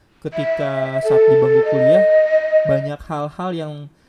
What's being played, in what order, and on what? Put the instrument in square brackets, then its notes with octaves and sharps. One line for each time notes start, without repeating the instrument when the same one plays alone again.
[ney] E5
A4
D#5